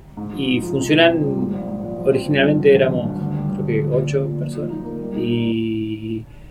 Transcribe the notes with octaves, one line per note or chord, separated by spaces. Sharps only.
G#2
F3
D#4
F3
C3
C2
C4
G3
G#2
A#1
G#2
A#1
F3
C4
G2
G2
G#1
G#1
G#1
G2
D2
G3
D2
D2
F3
A#2
A#2
A#2
F3
F3
D#4
A#3
G3
D#4
A#2